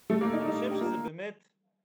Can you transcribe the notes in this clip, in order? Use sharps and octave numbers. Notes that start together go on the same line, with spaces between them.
G3 A3
A#3
A4
D#4
G3 D#4
D4
G4
A#3 F4